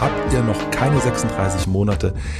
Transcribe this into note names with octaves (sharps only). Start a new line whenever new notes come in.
D#3 G#3 D4
D#3 A#3 C4
D4